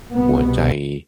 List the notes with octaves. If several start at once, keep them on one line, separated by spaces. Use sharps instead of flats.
C2 B2 B3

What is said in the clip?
หัวใจ